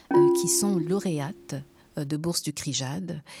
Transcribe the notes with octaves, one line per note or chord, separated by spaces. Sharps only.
C#4 F4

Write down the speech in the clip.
qui sont lauréates de bourse du CRIJAD